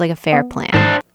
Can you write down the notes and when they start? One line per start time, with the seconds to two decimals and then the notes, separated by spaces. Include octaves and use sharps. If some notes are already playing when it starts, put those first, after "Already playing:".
0.33 B3
0.74 G#2 D#3 D4 C5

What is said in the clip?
like a fair plan.